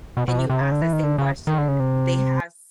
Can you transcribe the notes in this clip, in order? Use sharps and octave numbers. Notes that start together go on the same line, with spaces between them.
B2
B2
C3
C3
C#3
D3
E3
D#3
D3
C#3
D#3
D3
C#3
C3